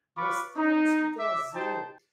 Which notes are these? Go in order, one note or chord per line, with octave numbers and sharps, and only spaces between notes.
F4 B4 B5 C#6 D6
D#4
E5 D6
D#4 C5 G5 A5